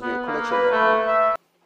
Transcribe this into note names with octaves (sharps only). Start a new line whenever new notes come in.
B3
A#3
B4
A3
E5